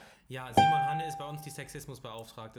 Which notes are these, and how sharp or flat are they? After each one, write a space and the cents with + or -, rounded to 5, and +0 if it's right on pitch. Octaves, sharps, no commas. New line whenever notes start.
G5 +15